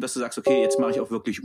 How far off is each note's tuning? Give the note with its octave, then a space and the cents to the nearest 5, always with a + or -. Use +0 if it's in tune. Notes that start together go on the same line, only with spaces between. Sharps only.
G4 +20 C#5 +0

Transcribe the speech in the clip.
dass du sagst, okay, jetzt mache ich auch wirklich